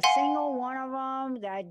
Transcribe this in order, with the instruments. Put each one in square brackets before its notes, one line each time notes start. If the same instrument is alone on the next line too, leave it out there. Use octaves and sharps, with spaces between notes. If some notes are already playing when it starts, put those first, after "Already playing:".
[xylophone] F5 F#5 G#5 C6